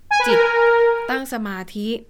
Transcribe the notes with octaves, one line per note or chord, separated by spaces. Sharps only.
G#5
B4
A#4